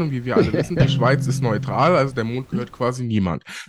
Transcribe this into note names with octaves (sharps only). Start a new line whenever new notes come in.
C3 D#3 F3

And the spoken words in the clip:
Und wie wir alle wissen, die Schweiz ist neutral, also der Mond gehört quasi niemand.